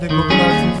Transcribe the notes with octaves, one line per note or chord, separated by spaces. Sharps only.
D#3
G3 C#4 G#4
D#2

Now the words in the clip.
de Google artımız